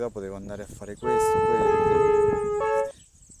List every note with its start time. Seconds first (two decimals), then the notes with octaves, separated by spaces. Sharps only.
1.04 A4
1.65 G#4
2.60 A4 C#5